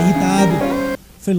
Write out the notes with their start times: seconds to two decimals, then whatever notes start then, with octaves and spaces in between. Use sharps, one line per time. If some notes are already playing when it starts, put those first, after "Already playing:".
Already playing: E2 G#4
0.15 C#3
0.38 G3 A#4
0.50 G#4
0.61 C#4 F4
0.72 C5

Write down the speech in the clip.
irritado. Falei,